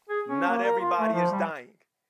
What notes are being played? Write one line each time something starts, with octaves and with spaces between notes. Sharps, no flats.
G#4
C#4
A#3
A#4
F4
A3
F3
G3